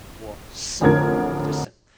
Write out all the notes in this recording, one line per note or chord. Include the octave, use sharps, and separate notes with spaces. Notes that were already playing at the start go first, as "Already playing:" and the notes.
A1 F2 D3 A#4 G#6